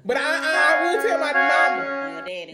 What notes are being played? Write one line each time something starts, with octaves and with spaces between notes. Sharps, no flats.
C#4
F#4 C#5 F5 G#5
C#4
F#4 C#5 F5 G#5
C#4